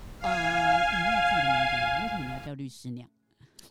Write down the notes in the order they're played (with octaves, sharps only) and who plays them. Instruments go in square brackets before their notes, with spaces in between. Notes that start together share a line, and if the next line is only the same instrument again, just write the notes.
[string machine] F5 G#5